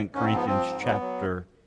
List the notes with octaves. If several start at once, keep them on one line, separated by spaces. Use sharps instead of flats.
G#2 C#4
C4
F3 B3
F3 C4
G#2
F#3 B3
F#3